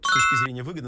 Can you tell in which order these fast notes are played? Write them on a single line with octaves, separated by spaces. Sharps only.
C#6 F#6 E6 C7 E7